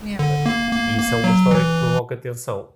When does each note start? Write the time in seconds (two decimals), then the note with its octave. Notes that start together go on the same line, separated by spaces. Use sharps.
0.19 D3
0.46 A#3
0.71 A#3
0.98 A#3
1.24 F#3
1.51 E3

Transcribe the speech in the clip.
Yeah. E isso é uma história que provoca tensão.